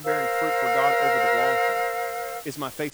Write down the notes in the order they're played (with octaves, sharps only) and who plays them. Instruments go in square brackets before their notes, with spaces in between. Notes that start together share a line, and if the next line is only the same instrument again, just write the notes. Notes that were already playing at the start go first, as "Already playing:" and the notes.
[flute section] A#4 C5 F5 E6